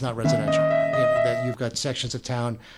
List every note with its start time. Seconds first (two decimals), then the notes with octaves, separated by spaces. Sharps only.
0.24 D#3 A#3 C#4 E5
0.48 D#5
0.70 E5
0.93 D#5
1.16 E5